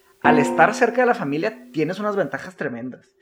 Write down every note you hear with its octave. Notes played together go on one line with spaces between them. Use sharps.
B3 F4 C5 F5 G5 A#5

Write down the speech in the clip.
al estar cerca de la familia tienes unas ventajas tremendas.